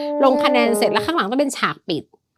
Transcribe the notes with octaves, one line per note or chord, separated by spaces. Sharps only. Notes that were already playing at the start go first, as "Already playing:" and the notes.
Already playing: D4
D4
G#3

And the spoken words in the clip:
ลงคะแนนเสร็จแล้วข้างหลังต้องเป็นฉากปิด